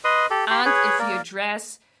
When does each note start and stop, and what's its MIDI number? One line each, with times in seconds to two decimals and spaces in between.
0.04 0.26 71
0.04 0.26 75
0.04 0.26 84
0.04 0.26 87
0.30 0.45 67
0.30 0.45 69
0.50 0.61 67
0.50 0.61 84
0.65 0.99 68
0.65 0.99 71
0.65 0.99 73
0.99 1.22 58
0.99 1.22 70
0.99 1.22 74